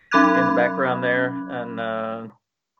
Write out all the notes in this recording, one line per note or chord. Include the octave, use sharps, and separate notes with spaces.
F#3 C#4 B5 D6 F#6 G#6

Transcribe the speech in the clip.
in the background there. And, uh,